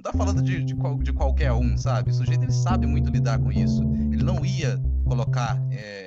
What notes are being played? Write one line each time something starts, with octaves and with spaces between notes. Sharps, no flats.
E2 C4
C3
C3
C3
C2
C2
B2
B2
B2
B2
B2
B2
D2 A#3
C3
C3
D2
C3 A3
D2
D2
C3
C3
C3
C2
C3
C3
C3